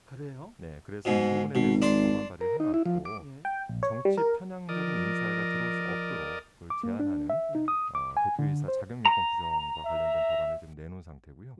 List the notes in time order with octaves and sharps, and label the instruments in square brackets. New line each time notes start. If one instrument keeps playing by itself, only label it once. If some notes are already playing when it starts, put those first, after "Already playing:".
[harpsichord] G#2 B2
[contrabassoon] G#1 [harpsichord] B2
[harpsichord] D4 C6
[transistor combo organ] A#4
D#4
E4
F3
D6
[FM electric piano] G5
A#1
C#5
G3
A#4
[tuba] F3 [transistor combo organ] A#4 D5 D#5
[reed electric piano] D6
A#3
D4
E5
D#4
D#6
D6
G#5
D3
C5
[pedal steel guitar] A#5
[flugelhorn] E5